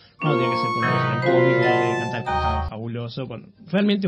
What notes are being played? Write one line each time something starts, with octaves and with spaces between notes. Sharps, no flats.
F3 A#3 D4 F4 C#6
E2 C3 D#3 E3 F#3 D#4 B4
A#2 F4 F#4 C5 B5
D#5 F#5 A5
D#2 F#3 D#5 G5 A#5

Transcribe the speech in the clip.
cuando tenía que ser cómicos eran cómicos, cuando tenía que cantar cantaban fabuloso, con, realmente